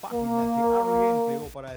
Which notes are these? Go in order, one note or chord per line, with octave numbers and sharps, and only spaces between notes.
A#3